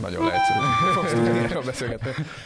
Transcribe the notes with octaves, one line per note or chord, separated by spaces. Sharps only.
E4
G5
D6
A#2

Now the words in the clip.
nagyon leegyszerűsítve fogsz tudni erről beszélgetni.